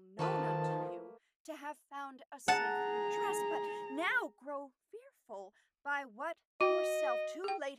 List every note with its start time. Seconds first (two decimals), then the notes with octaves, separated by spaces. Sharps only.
0.19 D#3 F3 A3 A#3 B4 A5
2.48 G#4 F#5 A5 A#5
6.61 F#4 D#5 G5
7.44 G#4 G5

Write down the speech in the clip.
known unto you to have found a safe redress, but now grow fearful by what yourself too late